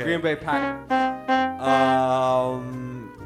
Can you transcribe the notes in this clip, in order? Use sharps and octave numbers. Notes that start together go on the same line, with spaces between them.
C#4
C4
C4
C4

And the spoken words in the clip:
Green Bay Packers. Um,